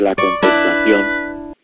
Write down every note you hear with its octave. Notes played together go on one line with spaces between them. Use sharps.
D5 C#6
D4 E4 B4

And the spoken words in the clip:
la contemplación